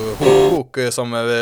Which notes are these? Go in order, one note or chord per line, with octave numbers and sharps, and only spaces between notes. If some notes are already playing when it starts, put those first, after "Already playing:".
D2 C3 F3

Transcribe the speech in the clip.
hopkok som